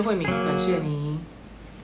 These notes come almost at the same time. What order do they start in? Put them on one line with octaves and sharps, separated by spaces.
G#4 F#3 A#3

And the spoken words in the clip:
慧敏，感谢你。